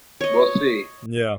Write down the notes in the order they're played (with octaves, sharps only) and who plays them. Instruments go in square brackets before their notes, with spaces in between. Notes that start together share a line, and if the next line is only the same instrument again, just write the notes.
[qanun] C#5 D#5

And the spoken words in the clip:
we'll see. Yeah.